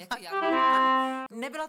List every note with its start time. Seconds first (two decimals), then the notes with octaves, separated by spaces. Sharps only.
0.31 G4
0.41 E4
0.52 C4